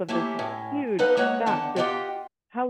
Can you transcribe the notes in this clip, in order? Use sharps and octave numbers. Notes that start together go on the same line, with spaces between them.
A3 A#3 C#4 E4 G4
A2 C#4
D#4 A4 B4 D#5 F5 F#5
G#3 A#3 C#5 D#5 F#5
E2 D3 D#3 F#5 A5
F4 G4 D#5 F#5 G5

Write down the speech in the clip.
of this huge stump, just how